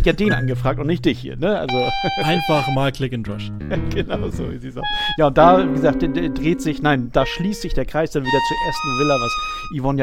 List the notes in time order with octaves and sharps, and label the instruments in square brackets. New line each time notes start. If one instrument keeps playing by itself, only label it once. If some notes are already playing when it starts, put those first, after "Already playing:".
[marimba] B2 G#6
[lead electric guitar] G5
[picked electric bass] G#2
D2
D#2 A#2 D#3 E3
G#1 F#2 G#3
F1 A#1 E2
[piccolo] G#5
[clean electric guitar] C4 C#4 G4 B4
A#4
[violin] A#5
D#6